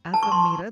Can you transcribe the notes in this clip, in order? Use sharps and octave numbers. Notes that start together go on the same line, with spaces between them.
A5
C#6
C6